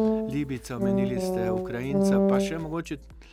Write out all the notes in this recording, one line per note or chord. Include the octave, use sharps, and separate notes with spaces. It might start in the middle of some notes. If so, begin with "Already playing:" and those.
Already playing: A3
G3
F#3
G3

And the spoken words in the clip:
Libica, omenili ste Ukrajinca, pa še mogoče